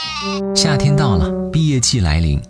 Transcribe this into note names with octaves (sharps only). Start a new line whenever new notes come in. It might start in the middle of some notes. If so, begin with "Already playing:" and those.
G3
G3
F#3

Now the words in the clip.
夏天到了，毕业季来临。